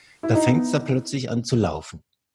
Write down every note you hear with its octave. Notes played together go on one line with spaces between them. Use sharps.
E4
D#4
B3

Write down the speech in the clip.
da fängt es da plötzlich an zu laufen.